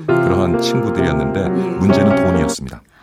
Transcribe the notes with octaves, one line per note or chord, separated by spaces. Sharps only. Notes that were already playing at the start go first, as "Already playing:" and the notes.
C3 F4
A#3
C3
F#3
C3 C#4
C#4
A#3